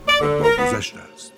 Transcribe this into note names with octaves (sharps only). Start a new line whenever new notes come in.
D5
D3
A#4
B3